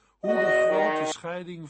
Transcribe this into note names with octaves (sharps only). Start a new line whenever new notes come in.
E2 F#4 D#5
D#3